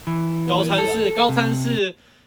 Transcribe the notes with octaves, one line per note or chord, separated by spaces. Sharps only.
E3
A4
C3